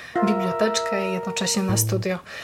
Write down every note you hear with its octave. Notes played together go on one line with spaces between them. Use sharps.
F4 A#4 E5
A2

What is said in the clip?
biblioteczkę i jednocześnie na studio,